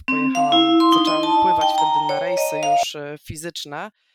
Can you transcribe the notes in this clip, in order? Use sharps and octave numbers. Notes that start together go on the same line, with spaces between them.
C4
F5
E4
C6
D#4
D#5
A5
G5
A#5
C#5
D#5
F5